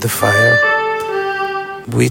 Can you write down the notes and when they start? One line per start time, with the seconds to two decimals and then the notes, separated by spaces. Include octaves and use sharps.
0.20 D5
0.65 A4
1.11 G4